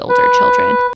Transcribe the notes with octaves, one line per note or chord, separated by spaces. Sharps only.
B4